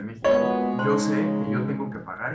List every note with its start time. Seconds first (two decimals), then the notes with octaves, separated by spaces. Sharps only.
0.24 A#2 G#3 B3 F#4 C#5 D#5 B5 C#6
0.79 C#3 D#4 C5 A5 C6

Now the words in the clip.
México, yo sé que yo tengo que pagar